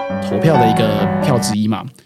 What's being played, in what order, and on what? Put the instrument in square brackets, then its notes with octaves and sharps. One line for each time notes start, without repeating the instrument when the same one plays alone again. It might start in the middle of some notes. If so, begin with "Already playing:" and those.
Already playing: [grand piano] C#4 G5 B5
G2
F#3
A1 F#5 A5
C#4
G2
D4